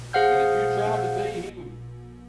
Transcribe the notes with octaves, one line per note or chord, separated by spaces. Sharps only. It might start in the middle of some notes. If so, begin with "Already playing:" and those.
G#4 C5 F5 F#5 F6 G6